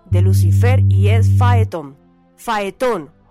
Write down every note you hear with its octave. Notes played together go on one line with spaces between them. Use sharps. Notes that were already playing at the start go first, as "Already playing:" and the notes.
G2